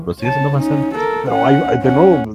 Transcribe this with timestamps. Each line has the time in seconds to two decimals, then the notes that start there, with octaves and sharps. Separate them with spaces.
0.20 C#5 A5
0.56 C#4 D#4
0.95 A4 A#4
1.30 C#4 F#5
1.82 C#4 F#5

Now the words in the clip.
pero sigue siendo fanservice. Pero hay, de nuevo,